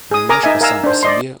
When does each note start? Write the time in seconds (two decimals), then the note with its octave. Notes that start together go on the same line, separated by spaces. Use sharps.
0.11 G#4 D#6
0.29 A#4 G#5 A#5 D6 D#6
0.43 D#4 D#5 E5 G#5
0.61 A#4 F5 G#5 A#5 E6
0.84 D4 C5
1.03 D5 D#5 C6